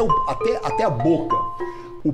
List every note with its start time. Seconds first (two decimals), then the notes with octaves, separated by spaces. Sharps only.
0.09 C6
0.41 A4
0.70 A5
1.00 F5
1.30 C6
1.60 F4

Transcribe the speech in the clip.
o- até, até a boca. O